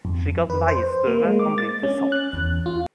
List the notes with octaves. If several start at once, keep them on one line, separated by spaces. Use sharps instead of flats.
F2
B4
C5
A#3
G#3
D6
A6
C#4
F#6
E2
F4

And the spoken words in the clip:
slik at veistøvet kan bli til salt.